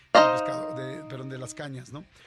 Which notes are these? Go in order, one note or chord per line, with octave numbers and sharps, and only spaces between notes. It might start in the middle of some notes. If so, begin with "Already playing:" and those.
D#4 B4 C5 D#5 F5